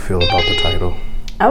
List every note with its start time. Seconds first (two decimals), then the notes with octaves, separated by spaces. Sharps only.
0.21 C5
0.30 G5
0.38 G#4